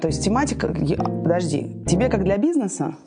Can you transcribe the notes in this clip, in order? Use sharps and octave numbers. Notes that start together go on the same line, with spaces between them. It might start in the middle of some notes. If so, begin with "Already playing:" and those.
D2 C3 D#3
A2 F3 A#3
D2 C#3 E3